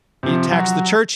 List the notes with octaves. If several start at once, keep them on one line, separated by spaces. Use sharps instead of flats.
C3 F3
F#3 F#4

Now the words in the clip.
He attacks the church,